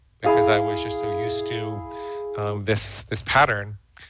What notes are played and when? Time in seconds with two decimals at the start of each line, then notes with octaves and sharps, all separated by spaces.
0.24 E4 G#4 F5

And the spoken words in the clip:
because I was just so used to um, this this pattern,